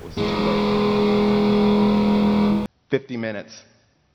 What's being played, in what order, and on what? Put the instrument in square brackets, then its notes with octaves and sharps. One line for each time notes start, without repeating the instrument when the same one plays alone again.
[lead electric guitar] E3 G#3